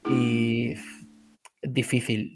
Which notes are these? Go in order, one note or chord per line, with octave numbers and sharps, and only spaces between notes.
A3 D4 E4 G#4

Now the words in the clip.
y es difícil.